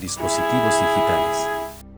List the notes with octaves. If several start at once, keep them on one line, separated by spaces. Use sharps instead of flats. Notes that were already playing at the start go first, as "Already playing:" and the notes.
E4 G#4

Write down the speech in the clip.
dispositivos digitales.